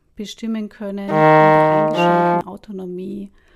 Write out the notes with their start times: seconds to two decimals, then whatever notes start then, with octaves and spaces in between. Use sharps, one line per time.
1.11 D#3
1.95 F3